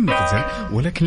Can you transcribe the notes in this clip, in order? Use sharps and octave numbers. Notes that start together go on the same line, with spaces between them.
B4 C#5 D#5 G5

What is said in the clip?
مغزى ولكن